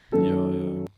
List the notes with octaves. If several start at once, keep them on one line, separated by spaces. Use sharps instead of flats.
F#2 D#3 F#3 A4